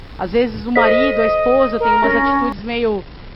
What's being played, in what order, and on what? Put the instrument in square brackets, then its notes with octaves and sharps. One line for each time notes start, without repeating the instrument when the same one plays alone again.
[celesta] A4 C5 B6 [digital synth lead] D#5
[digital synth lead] A#4
[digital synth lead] C#4 [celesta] A#6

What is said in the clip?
Às vezes o marido, a esposa tem umas atitudes meio